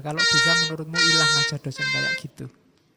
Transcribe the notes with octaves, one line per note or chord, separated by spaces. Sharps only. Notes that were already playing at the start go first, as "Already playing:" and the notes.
A#4
A#4
C5